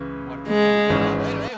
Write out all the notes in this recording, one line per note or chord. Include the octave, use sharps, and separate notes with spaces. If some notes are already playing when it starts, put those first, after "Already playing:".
Already playing: C#2 C#3 E3 C#4
G#3
G#1 G#2 E3 C#4